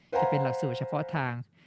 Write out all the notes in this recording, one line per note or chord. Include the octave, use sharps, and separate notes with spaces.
B4 C5 F5 F#5 G#5 A#5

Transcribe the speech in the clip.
จะเป็นหลักสูตรเฉพาะทาง